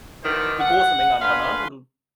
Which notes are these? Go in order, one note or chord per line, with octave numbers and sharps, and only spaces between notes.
B2 D#3 E3 C5 D5
F#5
D3 B4 F5 G#5 B5 C6